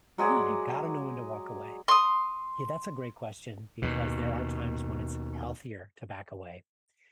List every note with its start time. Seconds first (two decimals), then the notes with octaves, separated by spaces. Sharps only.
0.18 F#3 G#3 G#4 D5
1.88 C6 D#6
3.82 D#2 B2